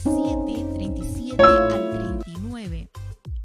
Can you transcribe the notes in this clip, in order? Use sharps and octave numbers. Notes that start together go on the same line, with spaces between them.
C4 C#4 D#4
A3 E4 F4 C#5 E6